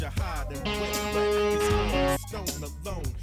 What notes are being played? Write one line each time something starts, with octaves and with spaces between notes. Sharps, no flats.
G#3
G#4
G#2
C#3 F#3